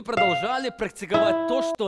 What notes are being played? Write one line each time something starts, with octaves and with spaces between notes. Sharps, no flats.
F5
E4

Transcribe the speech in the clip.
продолжали практиковать то, что